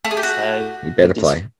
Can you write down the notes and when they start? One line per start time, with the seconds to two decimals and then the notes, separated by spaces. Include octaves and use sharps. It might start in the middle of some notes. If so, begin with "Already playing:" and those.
0.05 A3
0.11 G#4
0.17 G4
0.23 F#4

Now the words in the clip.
So he better play.